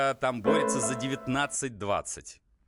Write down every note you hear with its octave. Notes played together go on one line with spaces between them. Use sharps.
A3 C#4 B4 C5 E5
E5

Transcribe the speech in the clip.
там борется за 19-20.